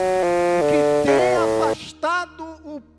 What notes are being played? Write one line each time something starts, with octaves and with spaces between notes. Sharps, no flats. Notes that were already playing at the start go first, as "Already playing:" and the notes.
Already playing: F#3
F3
D3
C#3
B2
A2